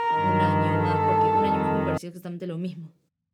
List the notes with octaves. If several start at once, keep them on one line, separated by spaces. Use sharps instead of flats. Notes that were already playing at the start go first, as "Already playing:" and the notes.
Already playing: A#4
G2 D#3
A4
F2 D#3